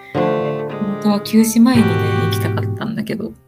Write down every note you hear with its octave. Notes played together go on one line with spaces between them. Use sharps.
D3 F3 A3 D4
G#3
G#2 B2 E3 F#4 G4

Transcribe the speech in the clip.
なんでもう当は休止前にね、行きたかったんだけど、